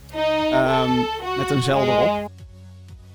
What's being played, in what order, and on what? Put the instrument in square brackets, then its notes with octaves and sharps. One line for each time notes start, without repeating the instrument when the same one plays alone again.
[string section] D#4
A4
F#4
G#3